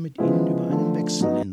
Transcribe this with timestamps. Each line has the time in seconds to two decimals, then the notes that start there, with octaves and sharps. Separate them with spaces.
0.18 C#3 F3 G#3 B3 E4
0.69 D3 F3 A3
1.21 F#3 B3 D#4